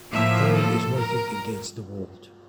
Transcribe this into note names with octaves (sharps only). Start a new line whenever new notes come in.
A2 F3 A#3 E5
A4
A#4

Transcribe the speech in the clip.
time is working against the world.